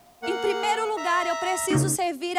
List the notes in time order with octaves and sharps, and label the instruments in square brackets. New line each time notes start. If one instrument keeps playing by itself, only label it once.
[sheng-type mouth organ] A#3 F#5
E5 A#5
[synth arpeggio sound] C#3 A#3 D#4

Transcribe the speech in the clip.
em primeiro lugar, eu preciso servir